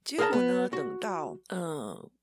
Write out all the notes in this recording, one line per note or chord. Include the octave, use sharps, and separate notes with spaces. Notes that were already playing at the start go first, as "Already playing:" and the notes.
G#4 A#4 B4 F5 A5 A#5
B3
F#4